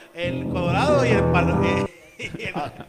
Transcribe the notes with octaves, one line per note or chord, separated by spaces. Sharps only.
F1
E2
F1
B2
E2
F1
G2